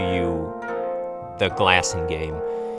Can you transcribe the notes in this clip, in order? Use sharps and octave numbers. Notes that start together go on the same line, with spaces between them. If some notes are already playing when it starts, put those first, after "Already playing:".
Already playing: A#2 A3 C4 A#4 C5
A#4
F3 C4 D#4 A4
D#3 F#3 C4 F#4
F#4
A4
A#4
D#3 F#3 A3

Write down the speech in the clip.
you, the glassing game,